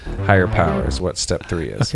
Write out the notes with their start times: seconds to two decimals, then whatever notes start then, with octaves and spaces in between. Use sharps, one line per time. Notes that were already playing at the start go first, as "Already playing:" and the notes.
0.06 D#1
0.18 G2
0.45 A2
0.67 G3
0.81 C2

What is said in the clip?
higher power. Is what step three is.